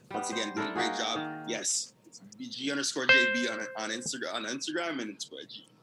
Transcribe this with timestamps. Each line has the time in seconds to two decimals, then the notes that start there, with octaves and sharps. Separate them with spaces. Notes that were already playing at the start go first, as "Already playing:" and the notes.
0.11 G3 B3
0.32 C5
0.57 D4 E4 A4 A#4
0.76 A#3 D#4 F#4 G#4
1.16 D#3
3.09 C5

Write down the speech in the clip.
Once again, doing a great job. Yes, it's BG underscore JB on on Instagram on Instagram and Twitch.